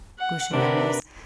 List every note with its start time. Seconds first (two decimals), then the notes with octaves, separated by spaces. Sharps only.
0.18 F#5
0.53 C3 D4 A#4 B4